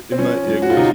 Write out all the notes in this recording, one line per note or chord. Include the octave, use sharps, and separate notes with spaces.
C4
F3 C#4
F3
F#4
F4
C3 D#4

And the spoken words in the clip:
immer irgendwelche